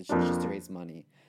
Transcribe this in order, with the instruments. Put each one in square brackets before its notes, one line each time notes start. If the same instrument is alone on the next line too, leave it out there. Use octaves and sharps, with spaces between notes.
[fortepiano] F2 F3 A#3 D4